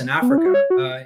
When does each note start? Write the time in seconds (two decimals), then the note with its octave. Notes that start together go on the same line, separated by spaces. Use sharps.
0.22 B3
0.30 C#4
0.38 E4
0.46 F#4
0.54 C#5
0.70 F#4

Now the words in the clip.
in Africa, uh,